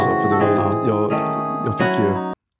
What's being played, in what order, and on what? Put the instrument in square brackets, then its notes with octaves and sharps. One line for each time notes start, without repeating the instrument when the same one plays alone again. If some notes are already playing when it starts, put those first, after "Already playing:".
Already playing: [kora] C#3 E3 A3 C4 [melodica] F#4
[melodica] A4
[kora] G#2 E3 G#3 C4 [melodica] G#4
[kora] D#3 A3 C#4 [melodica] G#4
[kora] F#3 C#4 F#4 [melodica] E4
[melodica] D#4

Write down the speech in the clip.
Ja. För det var ju, Ja. jag, jag fick ju,